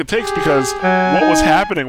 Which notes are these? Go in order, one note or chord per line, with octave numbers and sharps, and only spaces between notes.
G4 G#4
F#3 G#5
D#4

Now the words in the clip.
it takes because what was happening